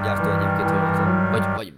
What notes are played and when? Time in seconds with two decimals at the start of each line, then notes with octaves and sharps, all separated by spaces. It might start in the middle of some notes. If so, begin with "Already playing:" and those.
Already playing: G2 D#3 G3
0.17 E3
0.62 E3
1.06 F#3